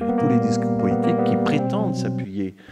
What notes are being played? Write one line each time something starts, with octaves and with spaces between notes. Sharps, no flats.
G3 A#3
B3
A#2 A#3
G3
G3
G3 A#3
B3
G3 A#3
G3 B3
G3
B2 C4
F#3
B2